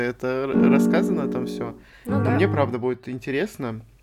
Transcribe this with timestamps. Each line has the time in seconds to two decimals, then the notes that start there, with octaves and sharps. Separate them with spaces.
0.53 F#3 G#3 A#3 D4
2.09 G#2 D#3